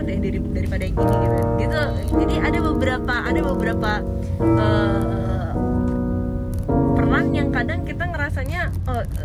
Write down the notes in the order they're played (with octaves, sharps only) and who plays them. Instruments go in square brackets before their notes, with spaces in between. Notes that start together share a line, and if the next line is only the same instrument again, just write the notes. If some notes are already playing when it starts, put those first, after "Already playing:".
Already playing: [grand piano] E2 D#3 G#3
A#2 A#3 D#4
G#2 E3 A#3 D#4 G#4
F#3 A#3 E4 B4
A#2 A#3 E4
F#3 B3 D#4
E2 C#3 E3 A#3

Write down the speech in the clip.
deh dari, daripada yang ini gitu. Gitu. Jadi ada beberapa ada beberapa uh, peran yang kadang kita ngerasanya oh,